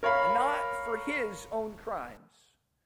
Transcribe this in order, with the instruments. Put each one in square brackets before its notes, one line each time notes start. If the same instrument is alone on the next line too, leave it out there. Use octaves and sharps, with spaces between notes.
[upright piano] A#4 C#5 F5 B5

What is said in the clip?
and not for his own crimes.